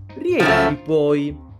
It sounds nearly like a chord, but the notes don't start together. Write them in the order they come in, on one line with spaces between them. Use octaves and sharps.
F3 C#3 F#2 A3